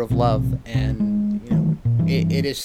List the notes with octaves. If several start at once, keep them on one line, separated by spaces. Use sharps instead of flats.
A#1 C3
C2 C3
G#3
D#3 E3 F#3 A3
A#2
G2 E3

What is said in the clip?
of love, and you know, it, it is